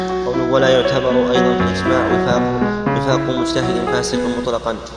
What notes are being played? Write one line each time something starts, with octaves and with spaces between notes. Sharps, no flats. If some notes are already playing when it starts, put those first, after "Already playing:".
Already playing: F#3
F#4
E4
F#3
C#5
B3
F#3
F#2
E4
F#3
B2
G#3
C#3
E4
E4
F#3
G#4
B3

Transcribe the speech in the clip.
قوله ولا يعتبر أيضا في الإجماع وفاق وفاق مجتهد فاسق مطلقا